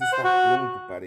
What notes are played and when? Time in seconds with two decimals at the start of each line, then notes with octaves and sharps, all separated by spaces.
0.01 F#5
0.13 C5
0.24 F#4